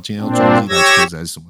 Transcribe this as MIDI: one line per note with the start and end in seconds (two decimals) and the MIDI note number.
0.21 0.58 46
0.21 0.58 60
0.21 0.58 62
0.69 1.03 67
0.69 1.03 73
0.69 1.03 88
0.69 1.03 92
0.69 1.03 94